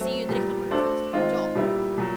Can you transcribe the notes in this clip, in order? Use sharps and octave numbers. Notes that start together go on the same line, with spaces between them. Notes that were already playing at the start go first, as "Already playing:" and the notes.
Already playing: F#3 A3 C4
A#2 G3 B3
A3 D4 F#4 A4 C5
D#3 G#3 C4 F4
A#2 G3 B3 E4
A#2 F#3